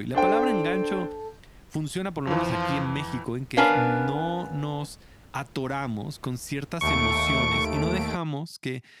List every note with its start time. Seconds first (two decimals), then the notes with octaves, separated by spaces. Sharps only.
0.15 D4 A4 C5 G5
2.27 F2 E3 F3
3.57 B3 C#4 D4 A#4 B4 F5
6.81 D#2 A3 C#6 D7